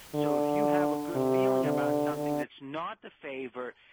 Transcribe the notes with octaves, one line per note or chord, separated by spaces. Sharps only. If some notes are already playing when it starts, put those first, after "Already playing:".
D3
C3
D3
D3